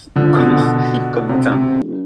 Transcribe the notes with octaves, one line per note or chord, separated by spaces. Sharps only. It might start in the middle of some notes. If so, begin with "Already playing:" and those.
D3 F3
B2 D3
C3
C3